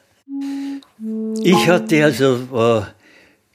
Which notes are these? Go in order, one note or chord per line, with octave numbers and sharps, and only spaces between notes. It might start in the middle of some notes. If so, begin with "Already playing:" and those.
C#4
A3
F4 G#5 C6